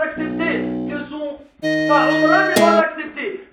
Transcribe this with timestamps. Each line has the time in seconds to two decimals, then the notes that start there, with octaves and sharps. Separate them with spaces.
0.17 B1
1.63 D#3 D#5
2.56 G#3 E4 G#4